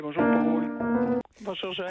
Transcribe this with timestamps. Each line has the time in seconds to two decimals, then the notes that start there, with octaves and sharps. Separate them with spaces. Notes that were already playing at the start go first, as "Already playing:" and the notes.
0.19 A#3 D4
0.80 A#3
0.95 B3
1.06 B3